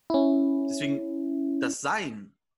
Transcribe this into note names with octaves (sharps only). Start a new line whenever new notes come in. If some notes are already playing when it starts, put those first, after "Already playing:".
C#4 E4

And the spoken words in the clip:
Deswegen das Sein,